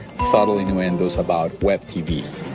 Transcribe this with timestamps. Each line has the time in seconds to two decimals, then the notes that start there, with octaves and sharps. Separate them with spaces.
0.19 B3 B5
0.51 C#3
0.84 F3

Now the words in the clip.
subtle innuendos about web TV.